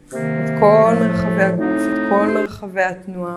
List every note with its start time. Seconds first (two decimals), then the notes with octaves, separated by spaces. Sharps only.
0.11 C3 D#3 A#3
0.83 A2 F3 A3
1.56 A2 A3 C4 D#4
2.28 D4 G4 C5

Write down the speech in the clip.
את כל מרחבי הגוף, את כל מרחבי התנועה.